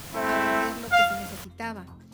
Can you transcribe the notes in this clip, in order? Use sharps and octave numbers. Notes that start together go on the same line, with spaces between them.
A3 C4 E4
F5